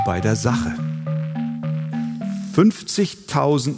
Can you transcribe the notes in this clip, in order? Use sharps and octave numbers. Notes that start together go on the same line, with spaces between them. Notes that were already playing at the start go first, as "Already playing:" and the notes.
Already playing: G5
D#3
A#3
D#3
D#3
A#3
D#3
A#3
G3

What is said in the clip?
bei der Sache. 50.000